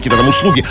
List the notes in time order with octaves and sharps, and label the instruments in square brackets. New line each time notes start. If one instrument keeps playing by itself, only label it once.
[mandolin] C#5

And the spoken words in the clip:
какие-то там услуги,